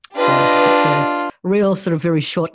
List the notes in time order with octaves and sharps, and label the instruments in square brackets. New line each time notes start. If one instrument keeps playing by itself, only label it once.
[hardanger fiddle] D4 [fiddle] F4 [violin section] G4 B4 D#5